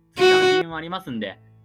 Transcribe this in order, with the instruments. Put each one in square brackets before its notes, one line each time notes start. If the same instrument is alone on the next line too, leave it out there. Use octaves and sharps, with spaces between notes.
[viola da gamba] F#4